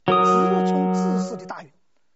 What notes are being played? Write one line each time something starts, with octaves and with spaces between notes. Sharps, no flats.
F#3 A#4 D#6